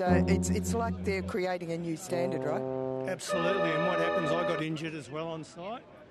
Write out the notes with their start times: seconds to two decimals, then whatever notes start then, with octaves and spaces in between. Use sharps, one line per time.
0.07 F2 F#3
2.10 C3
3.29 E2 E3 D5 D#6